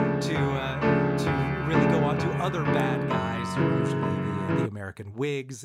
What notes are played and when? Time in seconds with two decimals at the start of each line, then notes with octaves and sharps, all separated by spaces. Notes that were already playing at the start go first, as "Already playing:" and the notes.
Already playing: D2 C#3 F3 A3 D4
0.35 D2
0.81 C#3 F3 A3 D4
1.27 D2
1.73 C#3 F3 A3 D4
2.19 D2
2.65 C#3 F3 A3 D4
3.10 F#2
3.56 C#3 E3
4.03 F#2
4.49 C#3 E3